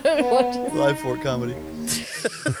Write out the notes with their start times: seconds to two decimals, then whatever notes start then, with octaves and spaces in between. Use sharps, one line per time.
0.18 B3
0.71 D#4
1.30 D#2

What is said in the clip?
fork, live fork comedy.